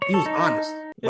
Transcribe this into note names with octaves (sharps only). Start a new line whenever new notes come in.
C#5
A4
D#4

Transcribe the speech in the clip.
He was honest, yeah.